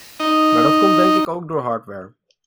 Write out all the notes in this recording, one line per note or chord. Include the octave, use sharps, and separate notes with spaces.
D#4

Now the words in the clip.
Maar dat komt denk ik ook door hardware.